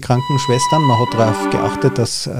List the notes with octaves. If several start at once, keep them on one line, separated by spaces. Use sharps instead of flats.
B5
G3 D4